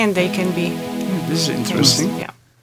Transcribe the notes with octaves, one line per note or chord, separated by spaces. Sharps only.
E3 G#3 B3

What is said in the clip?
and they can be Hmm, this is interesting. Yeah.